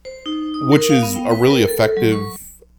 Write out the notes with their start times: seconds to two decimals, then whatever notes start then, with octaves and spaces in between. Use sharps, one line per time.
0.05 C5
0.26 D#4
0.54 D#6
0.72 A#4
0.90 F5
1.03 B3
1.16 G5
1.31 B4
1.50 A#4
1.68 A4
1.97 F#3
2.12 C#6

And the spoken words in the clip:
which is a really effective